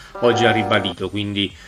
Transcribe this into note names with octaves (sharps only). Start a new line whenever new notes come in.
G3
B2
A#2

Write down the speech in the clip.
oggi ha ribadito, quindi